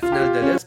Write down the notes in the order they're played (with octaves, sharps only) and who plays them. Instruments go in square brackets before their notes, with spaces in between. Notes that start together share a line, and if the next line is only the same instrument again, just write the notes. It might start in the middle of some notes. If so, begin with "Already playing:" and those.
[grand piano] F4
G4
F4
C#4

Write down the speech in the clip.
finale de l'Est